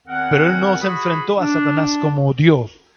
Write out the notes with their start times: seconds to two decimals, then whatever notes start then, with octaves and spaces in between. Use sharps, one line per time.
0.07 E2 D#3 C4 A#4 F#5
0.81 F#4 G#4 B5
1.40 D4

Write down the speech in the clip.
Pero él no se enfrentó a Satanás como Dios,